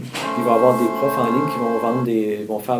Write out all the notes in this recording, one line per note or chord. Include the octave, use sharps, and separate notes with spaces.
A3 C#4 C5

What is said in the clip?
Puis il va y avoir des profs en ligne qui vont vendre des, vont faire